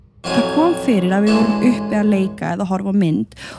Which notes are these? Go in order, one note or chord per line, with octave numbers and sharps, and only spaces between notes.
F2 A2 F#3 F4 G4 G#5
A1 E3 G#3 D4 A4 E5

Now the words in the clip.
Það kom fyrir að við vorum uppi að leika eða horfa mynd